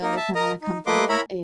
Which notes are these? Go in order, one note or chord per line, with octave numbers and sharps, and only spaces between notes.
A#3 D#4 A#4
E5 A5
A#4 D#5 A#5
D#4
A3 A#3 B4 D#5 C6 D6
E4 A#4 C#5 E5 A#5 B5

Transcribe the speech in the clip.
dónde se haga la campaña,